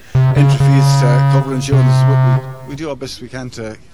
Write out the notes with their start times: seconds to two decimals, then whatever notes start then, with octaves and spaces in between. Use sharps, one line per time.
0.15 C3
0.36 C#3
0.60 C#3
1.72 C3